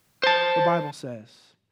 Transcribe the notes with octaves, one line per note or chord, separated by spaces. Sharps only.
C5 A5